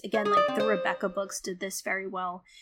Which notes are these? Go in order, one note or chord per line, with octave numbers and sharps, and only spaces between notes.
C#5
G#4
D5
C4
C5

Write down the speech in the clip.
Again, like the Rebecca books did this very well